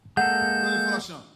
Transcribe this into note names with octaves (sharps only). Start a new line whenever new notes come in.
G#3 A#3 A4 F#5 G6